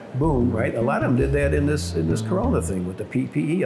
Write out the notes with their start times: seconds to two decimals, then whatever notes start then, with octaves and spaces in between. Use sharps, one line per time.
0.24 D#1
0.41 F#2
0.81 A3
1.01 B2
1.22 C2
1.43 D#2
1.57 F2
2.10 A2
2.44 E2